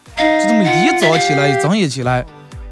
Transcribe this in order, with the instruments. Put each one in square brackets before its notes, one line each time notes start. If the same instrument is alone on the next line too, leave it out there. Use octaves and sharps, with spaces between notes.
[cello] D#4 [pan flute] F5
[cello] F4 [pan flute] F#5
[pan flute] E5
[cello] G4 [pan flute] F5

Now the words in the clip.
就是每天一早上起来一睁眼起来，